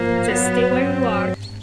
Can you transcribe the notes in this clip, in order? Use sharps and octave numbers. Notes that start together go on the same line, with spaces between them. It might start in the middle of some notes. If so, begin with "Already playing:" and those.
Already playing: F3 A#3
F#3 B3
F#3 C4